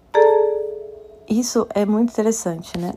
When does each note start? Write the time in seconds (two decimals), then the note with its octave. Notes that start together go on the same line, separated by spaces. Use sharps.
0.14 G#4 A4 D5 A5 A#5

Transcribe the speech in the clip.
isso é muito interessante, né?